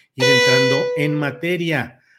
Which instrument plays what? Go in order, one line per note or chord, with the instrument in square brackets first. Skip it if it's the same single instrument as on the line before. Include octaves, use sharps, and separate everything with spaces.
[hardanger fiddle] B4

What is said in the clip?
ir entrando en materia.